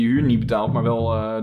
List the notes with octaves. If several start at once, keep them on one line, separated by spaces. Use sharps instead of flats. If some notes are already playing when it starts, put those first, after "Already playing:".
A1 C3
A#2 D3 F3 F#3
F#1